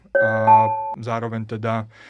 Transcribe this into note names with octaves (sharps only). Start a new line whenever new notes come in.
C#5
A5